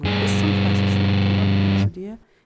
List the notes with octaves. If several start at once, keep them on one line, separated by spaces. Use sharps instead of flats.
G2 G#4